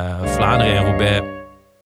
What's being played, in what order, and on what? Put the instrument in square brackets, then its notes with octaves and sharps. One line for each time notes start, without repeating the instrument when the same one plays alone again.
[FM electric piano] C2 D3 A3 [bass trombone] G2 [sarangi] C#5 [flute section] D#5 F5